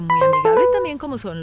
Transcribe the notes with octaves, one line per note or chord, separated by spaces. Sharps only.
B5
C5
C6
A4
B4